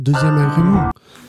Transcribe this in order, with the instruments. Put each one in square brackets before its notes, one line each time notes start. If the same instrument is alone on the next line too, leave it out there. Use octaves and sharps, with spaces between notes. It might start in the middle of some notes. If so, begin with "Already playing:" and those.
[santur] D#4 G4 C5 [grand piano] A5 F6 F#6
[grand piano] D3
[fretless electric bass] C#3
[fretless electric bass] F1 E2 E3 [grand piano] A#2 [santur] A#3 F#5 B5